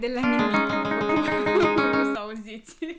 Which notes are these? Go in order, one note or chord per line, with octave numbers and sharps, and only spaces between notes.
D4 F4
G#3
C#4 D#4
G#3 D#4
G#3
D#4
G#3
D#4
G#3
G#3 D#4
G#3 D#4
G#3 D#4
C#4
D#4
C#4